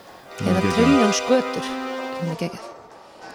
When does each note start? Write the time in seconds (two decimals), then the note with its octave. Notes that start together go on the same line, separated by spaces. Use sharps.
0.24 G4 B4 D#5 F5 D6 D#6
1.05 C4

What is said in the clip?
er geggjað. Trilljón Skötur sem er geggjað